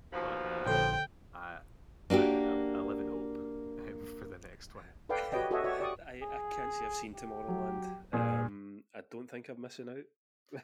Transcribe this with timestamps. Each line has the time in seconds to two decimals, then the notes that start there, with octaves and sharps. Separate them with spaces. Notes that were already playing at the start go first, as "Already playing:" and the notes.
0.13 D#2 B2 F3
0.67 A#1 D3 A4 C5 C#5 G5
2.10 A#3 D4 F#4 G4
5.09 A4 B4 D5 F5 G5
5.32 F#4 G4 B4 C#5 D#5 G5
5.51 F#4 G#4 A4 C#5 D#5 E5
5.64 F#4 C#5 D5 E5
5.79 G4 D5 C#6 D#6
6.22 G#4
7.15 G4
7.48 F#3
8.13 A#2 G#4